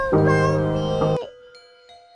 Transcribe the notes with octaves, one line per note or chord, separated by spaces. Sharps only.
G#2 D#3 G3
D#3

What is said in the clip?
妈咪。”